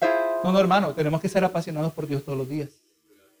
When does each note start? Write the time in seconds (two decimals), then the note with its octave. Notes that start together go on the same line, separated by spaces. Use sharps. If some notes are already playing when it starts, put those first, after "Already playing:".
0.02 E4 F4 G#4 C5 E5 F5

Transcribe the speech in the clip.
No, no, hermano, tenemos que ser apasionados por Dios todos los días.